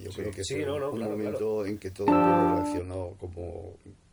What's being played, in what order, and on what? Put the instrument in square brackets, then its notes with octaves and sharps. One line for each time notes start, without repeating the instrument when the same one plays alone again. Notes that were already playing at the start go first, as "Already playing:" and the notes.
[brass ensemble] F3 G4 [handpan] D4 [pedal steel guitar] A5 E6